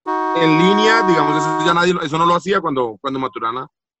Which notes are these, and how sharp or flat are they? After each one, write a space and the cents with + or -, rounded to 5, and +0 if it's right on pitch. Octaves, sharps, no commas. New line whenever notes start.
D#4 +25 F#4 +0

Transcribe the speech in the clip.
en línea, digamos, eso ya nadie, eso no lo hacía cuando, cuando Maturana